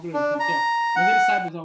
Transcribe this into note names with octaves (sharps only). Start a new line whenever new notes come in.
D4
A#5
F#5